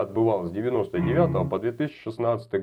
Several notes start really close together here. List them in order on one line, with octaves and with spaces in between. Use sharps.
E2 F3 C#3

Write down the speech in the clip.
отбывал с 99 по 2016